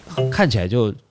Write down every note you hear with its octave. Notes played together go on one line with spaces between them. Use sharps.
C3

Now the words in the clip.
看起来就